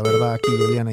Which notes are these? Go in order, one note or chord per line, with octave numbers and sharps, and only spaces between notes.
A4
G#4
G#4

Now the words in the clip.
Sí. verdad, aquí, Yoliana.